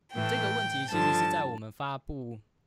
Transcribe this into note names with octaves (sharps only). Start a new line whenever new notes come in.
A2 E3 A3 G5
G2 D3 F3 A5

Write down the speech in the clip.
这个问题其实是在我们发布